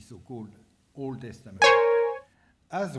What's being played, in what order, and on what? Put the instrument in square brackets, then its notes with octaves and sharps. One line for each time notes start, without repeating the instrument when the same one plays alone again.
[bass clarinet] A#4 [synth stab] C5 C#5 G#5